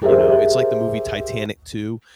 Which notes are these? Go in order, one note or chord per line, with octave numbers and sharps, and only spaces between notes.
G4 G#4 A#4 C5 E5